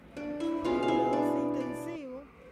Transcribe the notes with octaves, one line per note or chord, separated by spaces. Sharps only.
D4 D5
E4 E5
B2 G#3 C#4 F4 F5
F5
E4 E5
D4 D5
C#5
D4 D5